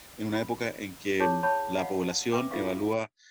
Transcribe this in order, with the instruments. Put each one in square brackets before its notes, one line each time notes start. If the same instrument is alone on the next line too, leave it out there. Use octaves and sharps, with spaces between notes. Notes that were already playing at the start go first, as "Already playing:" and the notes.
[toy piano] B5
E4 G#4 C#5 A5 C#6 D6
C#5 F#5 A5 B5 C#6
D#5 F5 F#5 B5
B4 E5 G5 D6
E4 F4 A4 E5 F5 C#6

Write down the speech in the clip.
en una época en que em, la población evalúa